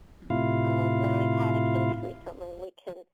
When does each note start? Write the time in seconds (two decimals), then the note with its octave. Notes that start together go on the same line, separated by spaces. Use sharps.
0.30 A2 C3 E4 F4 F5